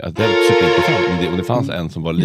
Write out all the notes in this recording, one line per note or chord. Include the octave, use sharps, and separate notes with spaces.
F4 A4 A#4 C#5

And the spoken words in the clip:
Att det hade varit superintressant om det, om det fanns en som var Mm.